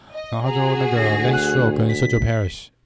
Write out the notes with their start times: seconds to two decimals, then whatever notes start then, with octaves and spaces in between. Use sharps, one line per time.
0.12 D#5
0.46 F#4 G#4 A#5
0.96 D2 A#6
1.33 F#6
1.89 B6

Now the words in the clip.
然后他说那个 Lance Stroll 跟 Sergio Perez